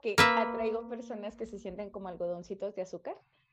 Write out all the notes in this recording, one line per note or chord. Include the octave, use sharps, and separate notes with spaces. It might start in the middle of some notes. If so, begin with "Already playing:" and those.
A#3 B4 E5